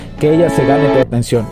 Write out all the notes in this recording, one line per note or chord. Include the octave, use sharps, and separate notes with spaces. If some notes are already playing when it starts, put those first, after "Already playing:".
C#4 E4 A4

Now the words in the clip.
que ella se gane tu atención.